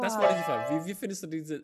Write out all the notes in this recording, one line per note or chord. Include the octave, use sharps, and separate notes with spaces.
C5 D5 E5 G#5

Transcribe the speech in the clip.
das wollte ich dich fragen. Wie, wie findest du diese?